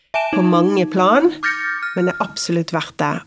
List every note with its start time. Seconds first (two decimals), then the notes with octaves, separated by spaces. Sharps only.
0.14 E5 G#5 A5 D7 E7
0.33 D#4
1.43 D6 F6 G6 A6 A#6 C#7
1.83 F6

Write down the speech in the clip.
på mange plan, men det er absolutt verdt det.